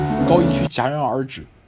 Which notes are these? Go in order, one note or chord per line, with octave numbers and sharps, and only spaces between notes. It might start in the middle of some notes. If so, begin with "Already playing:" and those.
Already playing: D2 F#4
A3
C#3 B3
C#4
D4